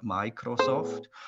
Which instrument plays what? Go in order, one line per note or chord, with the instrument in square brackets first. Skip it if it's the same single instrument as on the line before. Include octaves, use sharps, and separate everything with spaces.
[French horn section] A2 B3 G#4 [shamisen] C5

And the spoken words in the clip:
Microsoft